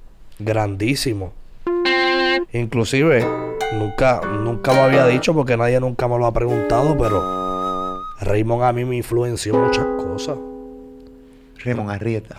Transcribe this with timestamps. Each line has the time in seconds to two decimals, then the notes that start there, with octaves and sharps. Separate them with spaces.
1.67 F4
1.86 C4
3.20 B1 F2 B3 D#4 G4 A4
3.61 F#5 G5 C7
4.22 A#2 G3 D5 C#6 F#6
4.69 D#3 D#4 A#4 G5
4.92 D3 E3 F#4 A4 D5 D#5
6.49 D4 G#4
7.02 F#2 D#6
9.53 C4 G#4 B4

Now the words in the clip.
grandísimo. Inclusive, nunca, nunca lo había dicho porque nadie nunca me lo ha preguntado, pero Raymond a mí me influenció en muchas cosas. Raymond Arrieta.